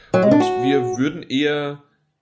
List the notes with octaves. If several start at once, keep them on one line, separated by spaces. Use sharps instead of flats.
F#3
G#3
D4
F#4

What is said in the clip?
Und wir würden eher